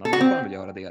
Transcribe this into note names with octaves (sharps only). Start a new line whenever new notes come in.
A4
F#4
C4